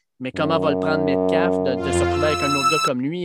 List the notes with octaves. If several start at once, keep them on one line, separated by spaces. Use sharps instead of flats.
F#2
F2 F4
E6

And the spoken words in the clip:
Mais comment va le prendre Metcalf de, se retrouver avec un autre gars comme lui?